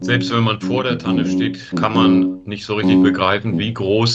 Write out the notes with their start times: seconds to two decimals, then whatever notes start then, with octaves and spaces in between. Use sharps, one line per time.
0.01 F#2
0.62 F#2
0.71 G#2
0.89 E2
1.06 F#2
1.16 E2
1.25 F#2
1.72 F#2
1.76 E2
1.94 F#2
2.82 F#2
3.52 E2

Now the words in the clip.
selbst wenn man vor der Tanne steht, kann man nicht so richtig begreifen, wie groß